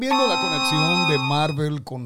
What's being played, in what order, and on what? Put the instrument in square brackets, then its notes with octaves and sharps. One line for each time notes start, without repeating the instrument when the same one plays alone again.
[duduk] C4 [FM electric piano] A5 C#6 [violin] D#6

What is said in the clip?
viendo la conexión de Marvel con